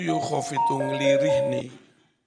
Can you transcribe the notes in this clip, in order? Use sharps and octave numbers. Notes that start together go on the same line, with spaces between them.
F5
F#5
A#5
D5
C#5
A5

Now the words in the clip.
yu khofitu nglirihni